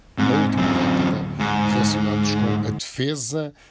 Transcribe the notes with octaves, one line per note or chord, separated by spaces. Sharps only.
G#2 E3 C4
D1 F#2 C4
G#2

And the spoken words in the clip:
na última década relacionados com a defesa